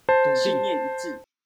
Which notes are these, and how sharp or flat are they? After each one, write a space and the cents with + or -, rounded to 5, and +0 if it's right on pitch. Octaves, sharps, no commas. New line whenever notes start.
C5 +0 A5 +0